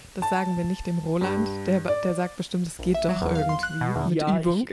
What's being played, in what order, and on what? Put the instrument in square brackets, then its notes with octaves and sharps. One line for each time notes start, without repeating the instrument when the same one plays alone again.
[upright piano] A5
G2
D5
[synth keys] A#1
E5
F#3
E2
F5
C6
F#6
B2
E2